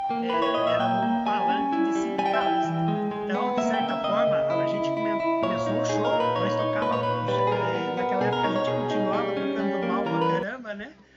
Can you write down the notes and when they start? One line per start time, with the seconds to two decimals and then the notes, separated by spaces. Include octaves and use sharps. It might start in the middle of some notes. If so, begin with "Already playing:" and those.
Already playing: G5
0.10 A#3
0.30 E4 B4
0.42 C#5
0.55 A#2 D#5
0.67 E5
0.80 A#3 G5
1.02 A#3
1.26 G3 G#5
1.49 C#4
1.73 E4
1.95 G3
2.18 G3 G#5
2.26 G5
2.34 E5
2.41 E4 G5
2.65 E3
2.88 G#3
3.11 G#3
3.34 B3
3.57 A#3 E5
3.74 G5
3.81 C#3
3.89 E5
4.04 A#3 D#5
4.27 C#3
4.50 E4
4.74 E4
4.97 E4
5.20 E4
5.43 A#2 C#5
5.66 D#4
5.89 D#4 G#4
6.05 A#4
6.12 A#2
6.20 B4
6.35 D#4 C#5
6.59 D#4
6.82 A#2 B4
6.93 C#5
7.03 A#2 B4
7.28 G3 B4
7.47 G#4
7.51 G3 A#4
7.75 B3
7.97 B3
8.21 B2 G#4
8.33 A#4
8.44 D#4 C#5
8.56 C#5
8.67 B2 G#4
8.91 D#4
9.13 G3
9.37 C#4
9.59 G3
9.83 A#3
10.06 E3 A#4
10.22 B4